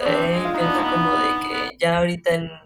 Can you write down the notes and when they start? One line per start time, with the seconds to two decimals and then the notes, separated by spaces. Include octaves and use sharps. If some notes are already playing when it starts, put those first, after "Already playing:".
0.01 B3
0.06 C4 D4
0.32 G#3
0.45 F4
0.54 B3 D#4
0.65 D4
0.75 G#3 D#4
0.83 B3
1.53 B3